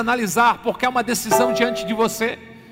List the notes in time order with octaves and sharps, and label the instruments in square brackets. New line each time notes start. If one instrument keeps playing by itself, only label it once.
[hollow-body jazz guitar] G4 A5 [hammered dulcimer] E5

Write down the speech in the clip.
analisar, porque é uma decisão diante de você,